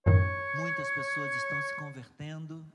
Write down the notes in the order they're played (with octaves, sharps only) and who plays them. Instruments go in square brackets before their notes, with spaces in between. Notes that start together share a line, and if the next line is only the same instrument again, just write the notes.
[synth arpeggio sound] F#2 A2 D#3 [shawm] C#5